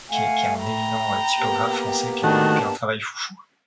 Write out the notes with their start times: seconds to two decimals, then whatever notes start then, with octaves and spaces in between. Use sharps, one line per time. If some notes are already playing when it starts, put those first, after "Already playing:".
0.10 A3 F5 F#5 G#5
0.59 G5 A#5 B5
1.39 A#3 B3 G4
2.23 D#3 A3 D4 F#4 A#4 A5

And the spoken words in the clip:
qui, est, qui, est, un éminent euh, typographe français qui, a un travail foufou